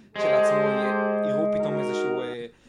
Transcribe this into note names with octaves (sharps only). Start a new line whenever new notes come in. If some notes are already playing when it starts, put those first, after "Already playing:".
G#3 G4 A4 C5
D#4 F#4 A#4